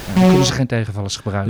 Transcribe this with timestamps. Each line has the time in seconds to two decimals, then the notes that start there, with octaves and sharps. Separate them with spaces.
0.16 F#3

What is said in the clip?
Ja. Dan kunnen ze geen tegenvallers gebruiken.